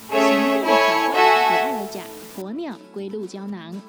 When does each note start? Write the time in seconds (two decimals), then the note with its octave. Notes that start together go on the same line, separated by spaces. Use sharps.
0.11 A3 C#4 G#4 C#5 E5
0.62 E4 A4 C#5 G#5
1.14 F#4 A4 E5 G#5